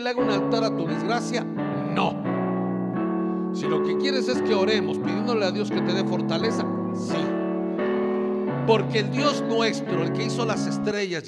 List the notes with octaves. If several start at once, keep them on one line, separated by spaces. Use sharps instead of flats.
D3 A3 C#4 G#4 B4
E3 A3 D4
F#2 D3 G#3 D4
B2 F#3 C#4 E4
F#3 A3 E4
G#3 D4 F#4 A4
G#2 G#3 D4 F#4
B2 G#3 D4
C#3 G#3 B3 E4 A4
A2 F#3 B3 E4
F#3 A3 E4 B4 D5
G#3 B3 F#4 A4 D5
E2 C#3 B3 D4
D3 A3 C#4
C#3 F#3 A3
D3 G#3 C#4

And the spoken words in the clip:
le haga un altar a tu desgracia, no. Si lo que quieres es que oremos pidiéndole a Dios que te dé fortaleza, sí. Porque el Dios nuestro, el que hizo las estrellas